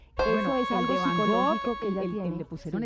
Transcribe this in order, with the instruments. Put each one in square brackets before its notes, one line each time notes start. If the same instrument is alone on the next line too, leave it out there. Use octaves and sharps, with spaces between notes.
[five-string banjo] C5 [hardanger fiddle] C#5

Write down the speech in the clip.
Eso Bueno, es algo psicológico Gogh, que el- ella el- tiene. el le pusieron Sí.